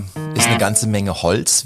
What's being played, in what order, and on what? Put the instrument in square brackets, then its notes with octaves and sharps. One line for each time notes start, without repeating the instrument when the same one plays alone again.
[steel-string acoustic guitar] D#3
[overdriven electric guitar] A#2 [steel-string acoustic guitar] A3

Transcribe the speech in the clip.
äh, ist eine ganze Menge Holz.